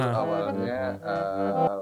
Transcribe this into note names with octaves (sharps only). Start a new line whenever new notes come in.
E3 C4
G2 C#4
G2
E3
G2
E3 C4